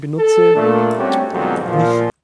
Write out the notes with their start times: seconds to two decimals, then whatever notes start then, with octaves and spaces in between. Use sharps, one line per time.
0.18 A4
0.55 A#2 A3 D4
0.96 G3 A3 C4 C#4 F#4 G4
1.33 F2 G#2 B2 D3 D#3 F#3
1.65 A#2 F3